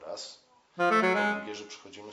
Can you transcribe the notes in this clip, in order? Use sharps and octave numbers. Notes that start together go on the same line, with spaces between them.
F3
A3
F#3
G#3